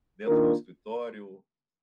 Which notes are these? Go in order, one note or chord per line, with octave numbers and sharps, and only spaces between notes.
D#3 A#3 D4 F4 A#4